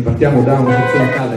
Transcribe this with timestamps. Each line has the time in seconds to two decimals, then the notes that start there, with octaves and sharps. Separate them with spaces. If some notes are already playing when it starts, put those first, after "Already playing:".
0.35 G#4
0.66 B4 C5 F#5
1.00 D#5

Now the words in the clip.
partiamo da una sezione calda